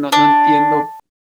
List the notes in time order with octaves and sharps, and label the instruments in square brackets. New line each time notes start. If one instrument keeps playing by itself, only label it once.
[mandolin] D4